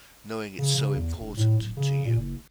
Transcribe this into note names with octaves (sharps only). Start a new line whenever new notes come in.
C#3
C#3
E2
E1
A2
D1
C#3
A#2
F#1